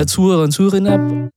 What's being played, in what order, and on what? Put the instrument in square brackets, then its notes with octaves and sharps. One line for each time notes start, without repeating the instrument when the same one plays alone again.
[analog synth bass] B2 [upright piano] D4